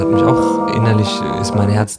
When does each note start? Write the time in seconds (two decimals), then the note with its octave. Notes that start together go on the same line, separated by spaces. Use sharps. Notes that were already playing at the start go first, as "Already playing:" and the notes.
Already playing: E3 G3
0.13 A#3
0.36 G#2
0.59 A#3
0.83 G3
1.06 G3
1.29 A#3
1.52 G#2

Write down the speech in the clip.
hat mich auch innerlich, ist mein Herz